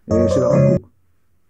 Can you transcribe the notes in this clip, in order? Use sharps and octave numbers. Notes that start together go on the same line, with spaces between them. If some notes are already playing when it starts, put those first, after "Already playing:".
F#2 C#5 D#5
C5 D5
C#3 F3 G#3 C#5 D#5